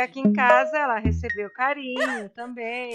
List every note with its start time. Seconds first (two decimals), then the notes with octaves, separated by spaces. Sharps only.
0.25 G#3
0.50 D#5
1.05 E2
1.30 A#6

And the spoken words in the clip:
aqui em casa ela recebeu carinho também.